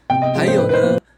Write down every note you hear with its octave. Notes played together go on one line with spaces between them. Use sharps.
C3 G5
D#5
F3 G#3 C#4
C5
A2 B4
B4
C5
F3 A#3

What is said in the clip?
还有呢。